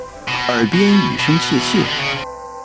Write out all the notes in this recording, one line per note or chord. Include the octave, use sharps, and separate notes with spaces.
B2
B2
B2
E3
D#3
D3
C#3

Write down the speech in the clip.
耳边语声切切，